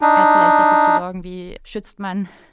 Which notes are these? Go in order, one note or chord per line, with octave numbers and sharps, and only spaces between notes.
D4 D#4